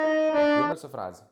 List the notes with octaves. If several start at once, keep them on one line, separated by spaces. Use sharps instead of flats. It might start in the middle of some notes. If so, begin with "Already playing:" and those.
Already playing: D#4 D#5
D4 D5